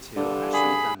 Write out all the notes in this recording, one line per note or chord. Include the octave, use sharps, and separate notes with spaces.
G2 D3
G#4 B5